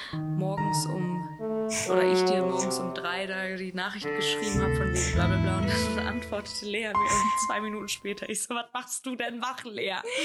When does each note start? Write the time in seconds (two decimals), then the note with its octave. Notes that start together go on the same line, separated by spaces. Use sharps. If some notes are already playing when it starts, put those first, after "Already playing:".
0.13 D#3
0.58 D3 D#3 A#5
1.40 A3
1.88 F#3
2.39 C3
4.02 D3
4.54 D2 C3 A4
5.14 E2 G#2 E4
5.64 A2 B4
6.95 C6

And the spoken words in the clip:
morgens um oder ich dir morgens um drei da die Nachricht geschrieben habe von wegen bla bla bla und dann antwortete Lea mir zwei Minuten später. Ich so, was machst du denn wach, Lea?